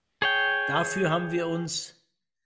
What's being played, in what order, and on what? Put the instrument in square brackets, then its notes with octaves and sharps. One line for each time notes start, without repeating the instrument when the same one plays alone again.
[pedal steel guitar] G#4 C#5 G5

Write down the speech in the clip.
Dafür haben wir uns